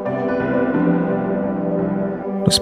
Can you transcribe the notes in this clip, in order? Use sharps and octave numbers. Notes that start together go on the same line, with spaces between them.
C3 D5
B4
C2
C4
F3 D4
C3
C2
C2